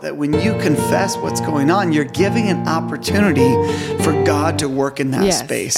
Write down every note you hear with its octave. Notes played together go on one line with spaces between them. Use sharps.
A#2 F3 A4
A#4
A#2 F3
A#2 F3
G2 D3 F3 A4
A#4
A4
A4
G2 D3 F3 G4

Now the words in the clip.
That when you confess what's going on, you're giving an opportunity for God to work in that Yes, space.